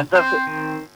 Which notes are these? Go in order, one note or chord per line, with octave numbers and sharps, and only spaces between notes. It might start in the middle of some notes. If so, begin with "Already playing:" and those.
C4 C5
D#3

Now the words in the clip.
entonces,